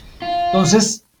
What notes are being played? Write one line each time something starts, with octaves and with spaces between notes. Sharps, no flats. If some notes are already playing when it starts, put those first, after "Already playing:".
F4